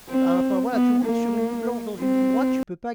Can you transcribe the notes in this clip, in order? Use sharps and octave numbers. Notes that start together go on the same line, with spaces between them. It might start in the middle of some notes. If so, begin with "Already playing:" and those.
C4
B3
A#3
C4